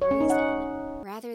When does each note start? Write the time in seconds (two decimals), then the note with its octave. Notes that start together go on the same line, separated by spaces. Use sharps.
0.02 C#5
0.11 C#4
0.20 D#4
0.30 F#5